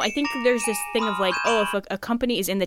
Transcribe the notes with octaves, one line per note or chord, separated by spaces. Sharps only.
C#7 D7 E7
A#5 D6 A#6 D7 F7
G#5 D#7 E7
B5 C6 D#6 F6
C#6 G6 G#6 D#7 E7
B5 C#6 D7 E7 F#7 G7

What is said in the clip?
I think there's this thing of like, oh, if a, a, company is in the